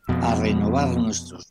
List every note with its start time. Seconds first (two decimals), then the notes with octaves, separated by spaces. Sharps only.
0.09 F2 B2